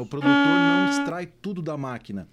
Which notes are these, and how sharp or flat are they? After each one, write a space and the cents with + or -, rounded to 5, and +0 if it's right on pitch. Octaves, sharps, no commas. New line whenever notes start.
C#4 +35